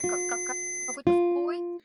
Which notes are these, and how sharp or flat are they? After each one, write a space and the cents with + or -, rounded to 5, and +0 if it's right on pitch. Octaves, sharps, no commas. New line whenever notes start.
F4 +40
F4 -5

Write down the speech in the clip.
как, как- какой-то слой?